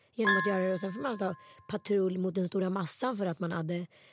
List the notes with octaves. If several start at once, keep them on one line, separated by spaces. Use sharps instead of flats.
C6 G#6 A6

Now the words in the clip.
Genom att göra det och sen får man ta patrull mot den stora massan för att man hade